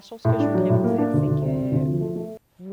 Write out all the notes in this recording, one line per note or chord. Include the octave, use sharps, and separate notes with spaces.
A2
D4
F#3
A2
A#3
D4
D2
D2
C3
C3
D2
F3
A3
A3